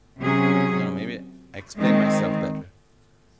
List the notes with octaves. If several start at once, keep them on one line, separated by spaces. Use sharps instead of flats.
C3 F#3 C#4 G#4
D#3 G#3 C4